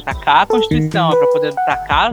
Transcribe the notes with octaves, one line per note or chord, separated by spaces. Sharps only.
A4
D#3
E3
B4
F#5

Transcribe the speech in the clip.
atacar a Constituição, é para poder atacar